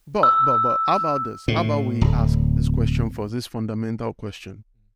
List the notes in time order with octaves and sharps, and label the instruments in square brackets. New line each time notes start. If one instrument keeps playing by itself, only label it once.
[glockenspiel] E6
[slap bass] A2
D1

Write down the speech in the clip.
But but but how about this? How about we ask this question for this fundamental question.